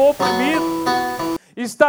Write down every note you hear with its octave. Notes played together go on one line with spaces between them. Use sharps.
F#3 B3 F#4
E3
B3 F#4
E3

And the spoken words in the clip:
oprimido, está